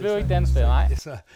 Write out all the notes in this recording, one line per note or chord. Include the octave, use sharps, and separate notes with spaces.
C2 F#3